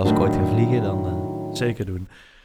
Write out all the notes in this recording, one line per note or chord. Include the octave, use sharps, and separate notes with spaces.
A2 D#3 F#3 D4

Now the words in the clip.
Als ik ooit ga vliegen, dan... eh, Zeker doen.